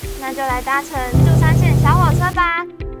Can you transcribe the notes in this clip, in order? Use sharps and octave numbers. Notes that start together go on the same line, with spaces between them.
A1 E2 C3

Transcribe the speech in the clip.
那就来搭乘柱山线小火车吧。